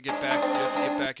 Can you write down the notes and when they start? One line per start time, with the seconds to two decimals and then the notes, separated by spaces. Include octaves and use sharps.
0.09 G#3 D4
0.31 G#3 D4
0.42 C4
0.55 G#3
0.65 C4
0.76 G#3 D4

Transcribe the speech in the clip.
get back. You have to get back